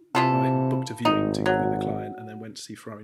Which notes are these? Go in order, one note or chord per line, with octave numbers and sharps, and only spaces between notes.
C3 E3 F4 A4
G#1 D#4
F#3